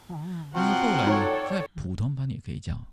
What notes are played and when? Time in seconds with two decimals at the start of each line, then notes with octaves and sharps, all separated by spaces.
0.55 C3 F3 F#3 F#5 G5
1.07 D#4 A4 C#5 D5